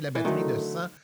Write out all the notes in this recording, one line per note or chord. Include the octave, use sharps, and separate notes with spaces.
E3
D3 D#3 F#3 A3